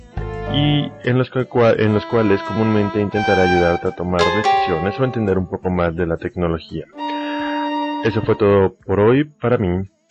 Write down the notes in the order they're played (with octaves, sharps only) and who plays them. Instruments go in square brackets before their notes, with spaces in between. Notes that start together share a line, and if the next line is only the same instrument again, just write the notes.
[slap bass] G#1 [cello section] F4 A4
[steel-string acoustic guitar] G#2 F#5 [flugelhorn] D5
[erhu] E4
G5
[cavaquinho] G#4 C5 A5
G4 C#5
[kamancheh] D4 A#5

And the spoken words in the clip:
y en los, en los cuales comúnmente intentaré ayudarte a tomar decisiones o entender un poco más de la tecnología. Eso fue todo por hoy para mí